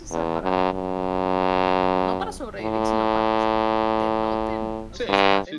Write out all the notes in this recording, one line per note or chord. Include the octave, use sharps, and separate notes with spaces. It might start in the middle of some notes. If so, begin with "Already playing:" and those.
E2
F#2
F#2
A2
G2